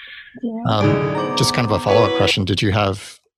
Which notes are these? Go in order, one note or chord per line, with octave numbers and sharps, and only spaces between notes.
F#2 A2 D3 D#4 G#4 D5
B3 C5 A#5 D6 F#7
E4 F#4 B4 C#5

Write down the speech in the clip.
Yeah. Um, just kind of a follow up question: Did you have,